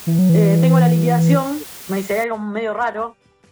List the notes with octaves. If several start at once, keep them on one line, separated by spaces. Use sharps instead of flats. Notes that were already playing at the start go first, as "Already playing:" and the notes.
E3
F#3
E3